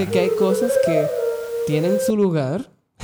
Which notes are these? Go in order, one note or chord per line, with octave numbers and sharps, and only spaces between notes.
A#4
G#4
A4
A4
B4
C5
C#5
C5
E5
D#5
D5
B4
A#4
A#4
B4
C5